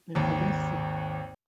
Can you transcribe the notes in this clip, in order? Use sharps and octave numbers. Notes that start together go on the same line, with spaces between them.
G#1 D#2